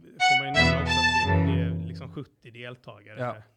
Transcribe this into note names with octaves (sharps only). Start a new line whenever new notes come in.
F#5
E2 B2 B3 E5
A5
F#2 C#3 E3